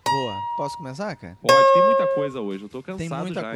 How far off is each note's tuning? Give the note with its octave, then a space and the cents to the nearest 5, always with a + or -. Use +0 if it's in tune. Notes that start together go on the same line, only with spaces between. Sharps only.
A#5 +30
C#5 -45